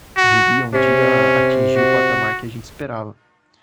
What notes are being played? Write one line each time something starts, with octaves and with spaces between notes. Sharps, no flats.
F#4
C3 C#4
F#4